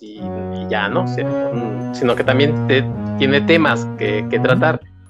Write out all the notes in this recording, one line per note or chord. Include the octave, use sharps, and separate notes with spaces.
F#2 F#3
B2 B3
C#3 C#4
B2 B3
A#2 A#3
G#2 G#3
A#2 A#3
A#2 A#3
B2 B3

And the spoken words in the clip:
y, ya, ¿no? Mm, sino que también tiene temas que, tratar,